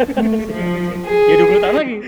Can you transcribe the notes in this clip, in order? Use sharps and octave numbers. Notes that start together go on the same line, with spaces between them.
A3
F3
G#4